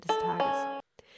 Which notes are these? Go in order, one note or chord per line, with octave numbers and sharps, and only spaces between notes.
A4
C#4